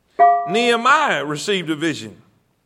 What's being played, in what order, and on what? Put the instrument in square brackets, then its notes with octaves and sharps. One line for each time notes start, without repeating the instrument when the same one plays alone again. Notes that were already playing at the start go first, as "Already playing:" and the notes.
[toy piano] G#4 F5 B5 D6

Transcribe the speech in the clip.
Nehemiah received a vision.